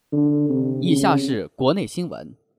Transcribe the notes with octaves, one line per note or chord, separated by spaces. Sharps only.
D3
C3
C#3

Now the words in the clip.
以下是国内新闻。